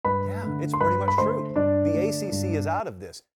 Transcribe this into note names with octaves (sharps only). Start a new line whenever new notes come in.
G2 B4 B5
D3 A3
C6
G2 B4 B5
B5
D3 A3 C5 C6
G2 D4 D5
D3 A3
G2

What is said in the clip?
yeah, it's pretty much true. The ACC is out of this.